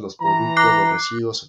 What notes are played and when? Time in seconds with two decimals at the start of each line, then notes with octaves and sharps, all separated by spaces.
0.21 E3 A#5
0.57 D6 F#6 C7